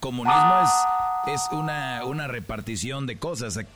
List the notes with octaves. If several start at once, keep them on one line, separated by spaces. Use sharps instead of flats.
F#5 A5 A#5 D6 D#6